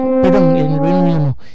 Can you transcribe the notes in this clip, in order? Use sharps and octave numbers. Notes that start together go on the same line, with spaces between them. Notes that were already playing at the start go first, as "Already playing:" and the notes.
Already playing: C4
C#4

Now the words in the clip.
perdón en el Reino Unido no